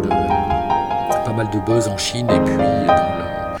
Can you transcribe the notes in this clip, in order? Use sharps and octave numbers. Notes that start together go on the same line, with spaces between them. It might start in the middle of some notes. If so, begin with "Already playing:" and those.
Already playing: G2 F3 G#3
F5 G#5
G5 A#5
F5 G#5
G5 A#5
F5 G#5
D#5 G5
D5
F2 D#3 G#3 C4 C5 D#5
D5 F5
D#5 G5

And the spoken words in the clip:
de pas mal de buzz en Chine et puis dans le,